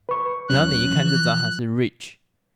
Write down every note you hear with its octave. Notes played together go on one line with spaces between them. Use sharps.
B4 C#6
D#2 F#3 C#4 F#6
E3 F3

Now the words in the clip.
然后你一看就知道他是 rich。